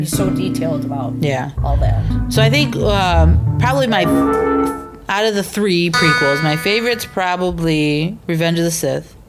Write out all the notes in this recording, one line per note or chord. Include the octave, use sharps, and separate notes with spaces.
A#2 D3 C4 D4
B1
G#1
G#1
B3
C#3
A#3
A1
D#2
A2
D3
D#5
C#2 D6
A4
B3